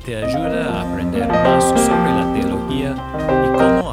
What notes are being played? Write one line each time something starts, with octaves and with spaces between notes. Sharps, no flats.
F2 D#5
F2 F5
A#4 D#5
A#3
F3
F2
F2
A#3
F5
F3 D#5
F2 G4 C5
F2
A#3 G4
F3
F2
F2
A#3
F3
C3
C3
C4
D#3 D#5
C3 G4 C5
C3
C5
C4 A#4 D#5